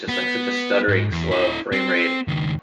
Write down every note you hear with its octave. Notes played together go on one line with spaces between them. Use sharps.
B3
G#2
E2
E4 D#5
C4
C#2 D#3